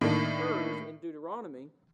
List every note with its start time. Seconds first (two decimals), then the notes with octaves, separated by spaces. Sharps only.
0.01 A2 D#3 A#3 D4 A4